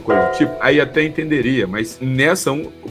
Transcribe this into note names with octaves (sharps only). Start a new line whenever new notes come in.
F#4 A4 B4 C5 E5 F#5